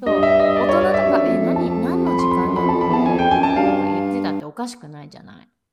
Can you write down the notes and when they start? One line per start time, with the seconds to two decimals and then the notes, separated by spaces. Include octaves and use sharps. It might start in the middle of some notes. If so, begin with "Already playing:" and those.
0.06 G2 D#5
0.23 E5
0.40 D#5
0.56 D5
0.69 C#5
0.81 D5
0.94 E5
1.06 F#2
1.23 F2
1.39 F2
1.56 F2 A5
2.06 B5
2.19 C6
2.31 B5
2.43 F#2 C6
2.56 F2 B5
2.69 F2 A5
2.81 B5
2.89 E2 A5
3.06 F2 G#5
3.19 G5
3.31 F#2 G#5
3.43 A5
3.55 G2 F5